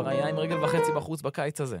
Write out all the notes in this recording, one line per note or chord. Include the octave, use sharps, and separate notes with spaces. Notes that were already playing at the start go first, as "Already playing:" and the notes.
Already playing: G#2 E3
C#5
C5
B4
A#4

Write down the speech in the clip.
כבר היה עם רגל וחצי בחוץ בקיץ הזה.